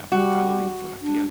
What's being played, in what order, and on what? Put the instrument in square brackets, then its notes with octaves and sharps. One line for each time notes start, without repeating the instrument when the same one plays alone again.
[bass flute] G3 [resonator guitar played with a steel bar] F#4
[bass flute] D4